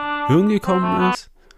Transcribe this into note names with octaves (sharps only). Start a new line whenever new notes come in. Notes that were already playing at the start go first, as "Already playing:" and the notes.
Already playing: D4
C4
A3
B3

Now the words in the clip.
Hirn gekommen ist,